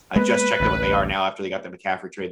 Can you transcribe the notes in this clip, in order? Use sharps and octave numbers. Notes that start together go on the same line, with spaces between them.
G#3 A#3 B3 B4
A1 D2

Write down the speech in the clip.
I just checked out what they are now after they got the McCaffrey trade.